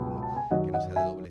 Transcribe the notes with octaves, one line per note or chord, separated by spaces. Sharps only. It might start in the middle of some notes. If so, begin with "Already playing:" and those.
Already playing: C#2 B2 F#3 B3
A5
G#5
F#2 D#3 F#3 D#5 F#5
D#5 F#5
E5 G#5